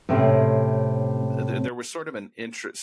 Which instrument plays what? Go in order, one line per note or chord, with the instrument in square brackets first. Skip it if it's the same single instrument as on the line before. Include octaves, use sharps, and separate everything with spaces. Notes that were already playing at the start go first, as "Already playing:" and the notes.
[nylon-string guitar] A2 C3 C4 C#4